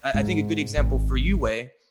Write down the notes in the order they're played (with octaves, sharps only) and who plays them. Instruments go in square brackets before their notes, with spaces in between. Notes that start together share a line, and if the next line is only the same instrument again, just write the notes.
[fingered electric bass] G#2
G#1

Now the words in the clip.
I, I think a good example for you, Wai,